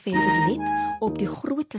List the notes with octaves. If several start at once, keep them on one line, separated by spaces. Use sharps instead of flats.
D#2 D#3 G#3 D#4 A#4 A#5
G#5
D#2 D#3 A#3 D#4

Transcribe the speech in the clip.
verder let op die grootte